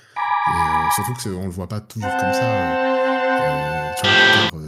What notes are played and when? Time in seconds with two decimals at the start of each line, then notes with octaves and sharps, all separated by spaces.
0.16 G#5 A#5 B5 D6
2.03 C4 C5 F#5 A5
4.05 A2 F3 G4